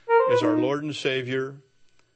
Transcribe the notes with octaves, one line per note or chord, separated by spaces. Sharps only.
A#4
C5
B4
D#4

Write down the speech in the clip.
as our Lord and Savior,